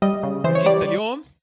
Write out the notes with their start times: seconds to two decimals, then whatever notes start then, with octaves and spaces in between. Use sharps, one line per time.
0.02 G3 D#5
0.23 C#3
0.44 E3 C5
0.55 C#5
0.66 G3 D5